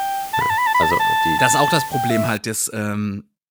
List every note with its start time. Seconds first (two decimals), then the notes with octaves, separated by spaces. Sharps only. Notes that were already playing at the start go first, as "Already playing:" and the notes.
Already playing: G5
0.33 A5
0.41 B5
0.50 A5
0.58 B5
0.67 A5
0.75 B5
0.83 A5
0.91 B5
1.00 A5
1.39 A5
1.92 G5
2.10 E5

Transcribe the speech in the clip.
Ja, also die, Das ist auch das Problem halt, dass, ähm,